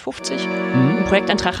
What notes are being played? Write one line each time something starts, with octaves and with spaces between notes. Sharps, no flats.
F#3 A#3 E4 A#4 C#5 D5